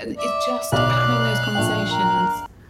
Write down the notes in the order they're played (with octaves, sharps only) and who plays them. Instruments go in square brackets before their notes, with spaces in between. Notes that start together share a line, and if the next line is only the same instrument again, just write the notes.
[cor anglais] D5 [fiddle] E5
[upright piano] B1 [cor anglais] D5 [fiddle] F5 F#6
[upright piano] A#1 G5 [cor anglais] A3
[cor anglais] A#4